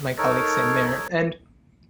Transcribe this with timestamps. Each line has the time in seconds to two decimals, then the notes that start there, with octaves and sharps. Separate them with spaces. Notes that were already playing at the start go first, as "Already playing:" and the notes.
0.18 D#4 A4 A#4 C#5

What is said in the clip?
my colleague Sam Mehr and